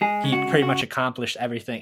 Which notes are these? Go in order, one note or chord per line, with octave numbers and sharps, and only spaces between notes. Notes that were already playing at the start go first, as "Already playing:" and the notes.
G#3 G#4
C#3
F#4
C#3
F#4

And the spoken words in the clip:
he pretty much accomplished everything.